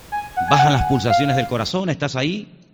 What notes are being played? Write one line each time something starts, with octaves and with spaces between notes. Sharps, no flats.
G#5
F#5
G#5
F#5
F5